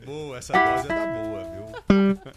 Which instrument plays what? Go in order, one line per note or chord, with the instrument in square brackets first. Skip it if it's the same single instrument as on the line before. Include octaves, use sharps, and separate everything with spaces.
[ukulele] E4 G4 F#5
E4
[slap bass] G3